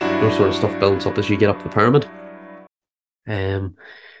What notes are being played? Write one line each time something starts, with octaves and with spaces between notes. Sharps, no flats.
G2 F#3 D4 E4 F#4 E7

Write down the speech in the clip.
those sort of stuff builds up as you get up the pyramid. Um